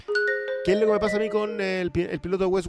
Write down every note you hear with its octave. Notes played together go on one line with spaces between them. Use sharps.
G#4
F#6
C5 A#6
C5
D#5
D#5
D#5 B6
G#4
A#4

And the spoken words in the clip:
¿Qué es lo que me pasa a mí con el, pi- el piloto de West